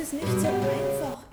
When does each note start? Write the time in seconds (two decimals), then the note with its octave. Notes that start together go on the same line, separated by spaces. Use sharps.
0.22 G2 B2
0.44 B3 F#4 G4
0.62 C#3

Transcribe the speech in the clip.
es nicht so einfach